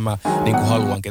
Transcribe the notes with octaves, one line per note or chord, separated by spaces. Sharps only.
G#2 D#3 F#3 G#5
B2 F#3 F#5